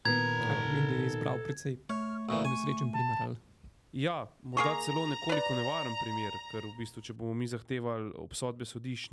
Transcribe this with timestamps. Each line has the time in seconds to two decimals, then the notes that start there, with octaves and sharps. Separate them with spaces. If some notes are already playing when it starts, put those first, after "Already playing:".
0.05 A#2 D#3 B3 A4 A#5 G#6
1.90 A3 C#5 F6
2.29 D2 A#2 E3 C#6
2.45 G#5 C#6
2.93 A5
4.57 A#3 G#4 A#5 C#6
5.29 B4 D5